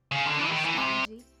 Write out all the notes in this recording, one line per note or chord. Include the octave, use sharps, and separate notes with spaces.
C#3
D3
E3
D#3
E3
C3